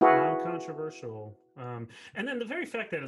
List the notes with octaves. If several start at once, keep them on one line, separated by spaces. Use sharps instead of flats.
E4 F#4 G#4 B4 F5